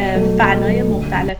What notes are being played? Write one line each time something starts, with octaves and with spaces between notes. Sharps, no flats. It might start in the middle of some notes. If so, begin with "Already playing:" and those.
Already playing: B2
F#3 A3
B2
F#3 A3
D2
C#3